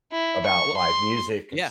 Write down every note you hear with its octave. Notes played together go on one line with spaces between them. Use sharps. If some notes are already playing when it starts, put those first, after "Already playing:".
E4
C#6
C6